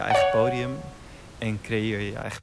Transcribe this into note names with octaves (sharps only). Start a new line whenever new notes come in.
C#5 F#5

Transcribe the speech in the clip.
eigen podium en creëer je je eigen